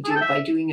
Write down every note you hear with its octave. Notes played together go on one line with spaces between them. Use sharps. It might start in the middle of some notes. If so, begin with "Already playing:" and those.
G#4
A4
G5
E5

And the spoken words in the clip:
do by doing